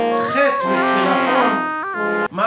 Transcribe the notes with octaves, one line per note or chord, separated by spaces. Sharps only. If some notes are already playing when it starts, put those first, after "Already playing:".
Already playing: G#2 F3 A#3
C#5
D#5
C#5
F2 C3 F3 C4 C5
F4
G4
C#4
D#4
C#4
D#4
G4
G2 F3 G#3 F4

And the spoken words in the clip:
חטא וסירחון, מה